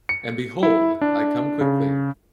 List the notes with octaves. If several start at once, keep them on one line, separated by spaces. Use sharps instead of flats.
C#7
E4
D4
C#3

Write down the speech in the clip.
And behold, I come quickly,